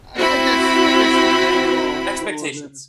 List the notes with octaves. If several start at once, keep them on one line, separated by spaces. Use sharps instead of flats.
C4 E4 F#4 B5